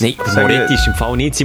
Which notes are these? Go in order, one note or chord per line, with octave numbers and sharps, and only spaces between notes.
B4
F5
F#5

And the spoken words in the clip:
Nein, aber Moretti ist im Fall nicht.